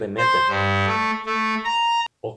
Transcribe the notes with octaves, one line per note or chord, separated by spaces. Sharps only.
C5
G2
A3
A3
A#5